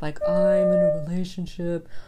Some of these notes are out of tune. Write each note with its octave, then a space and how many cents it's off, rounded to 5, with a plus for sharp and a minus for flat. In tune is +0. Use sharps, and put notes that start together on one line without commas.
D5 +40